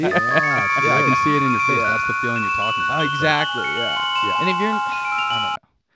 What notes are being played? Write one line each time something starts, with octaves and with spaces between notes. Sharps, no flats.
D#6 A6
C#6 G#6
C#7
F6
D7
C#6 D7
D7
C#6
D7
C#6 D#7
C#6
F6 D#7
D7
C#6
D#7
F#6
F#6
F#6
E7
C#6
E7
C#6 F#7
F#6
F#6 G7
F#6
G7
G#5 F#7
F6
C#7
G#5 F#7
F#7
C6
F#7
C6 E7
G#5
G#5
F6
G#5 D#7
D7
E6
F7
G#5 F#7